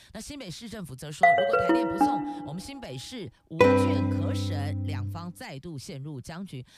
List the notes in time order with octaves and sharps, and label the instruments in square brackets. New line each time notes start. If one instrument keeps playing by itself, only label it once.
[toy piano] F5
C#5
B4
E4
D4
[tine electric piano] G2 [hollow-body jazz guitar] C4 B4